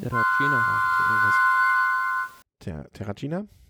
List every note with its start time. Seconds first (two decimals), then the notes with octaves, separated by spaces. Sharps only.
0.13 C6 D6 F6 F#6